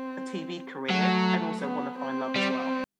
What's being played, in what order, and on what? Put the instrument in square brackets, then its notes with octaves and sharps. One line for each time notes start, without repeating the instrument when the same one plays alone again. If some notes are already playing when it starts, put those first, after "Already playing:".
Already playing: [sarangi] C4
[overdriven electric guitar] F#3 [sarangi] A3
[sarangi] B3
C4
[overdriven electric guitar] G3